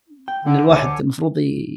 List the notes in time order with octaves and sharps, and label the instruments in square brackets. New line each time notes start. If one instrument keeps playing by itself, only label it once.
[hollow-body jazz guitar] G5
[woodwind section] D3
[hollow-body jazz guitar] D2 G#5 [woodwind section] D3 G4 C#5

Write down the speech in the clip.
إن الواحد المفروض